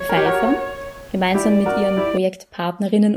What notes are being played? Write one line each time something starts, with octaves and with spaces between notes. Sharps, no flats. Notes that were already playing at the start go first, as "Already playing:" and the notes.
Already playing: C#5
A#4
G4
F#4 A#4
E4 G4 D5
F#4 A#4
E4 G4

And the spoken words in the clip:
Pfeiffer. Gemeinsam mit ihren Projektpartnerinnen